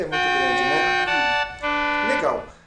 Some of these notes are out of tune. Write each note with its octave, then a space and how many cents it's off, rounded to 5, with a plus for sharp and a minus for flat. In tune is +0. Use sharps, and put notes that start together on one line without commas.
F#4 -35 G5 +0
D5 -15 F#5 +0 A5 +0
D4 +0 B4 +20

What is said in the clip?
é muito grande, é, né? Exatamente. Legal.